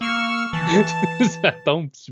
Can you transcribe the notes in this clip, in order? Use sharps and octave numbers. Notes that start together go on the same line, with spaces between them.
A#3 C#6 E6 F6
E3 A5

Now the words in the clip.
c'est ça. ça tombe-tu